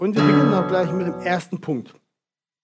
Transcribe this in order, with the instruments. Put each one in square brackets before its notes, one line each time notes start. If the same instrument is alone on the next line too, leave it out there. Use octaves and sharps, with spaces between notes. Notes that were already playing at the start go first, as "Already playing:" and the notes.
[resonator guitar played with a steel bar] E2 B2 F#3 [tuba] D3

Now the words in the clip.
Und wir beginnen auch gleich mit dem ersten Punkt.